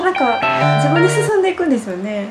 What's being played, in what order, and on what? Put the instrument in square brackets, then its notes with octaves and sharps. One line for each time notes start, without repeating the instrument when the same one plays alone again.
[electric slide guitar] G5
[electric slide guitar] C3 G4 A5 [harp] E5
[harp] D3 [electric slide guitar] G5
[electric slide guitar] A#4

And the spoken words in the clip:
なんか自分で進んでいくんですよね。